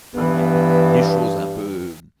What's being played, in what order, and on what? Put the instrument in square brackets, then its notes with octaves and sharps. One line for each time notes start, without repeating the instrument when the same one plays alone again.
[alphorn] G2 [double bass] E3 B3